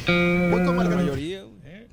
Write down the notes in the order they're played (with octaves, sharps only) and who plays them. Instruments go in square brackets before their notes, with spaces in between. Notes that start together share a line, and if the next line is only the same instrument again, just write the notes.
[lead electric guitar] F3